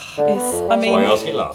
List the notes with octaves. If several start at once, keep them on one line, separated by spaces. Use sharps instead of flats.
D3
B3
F2
G3
G3
A2
A2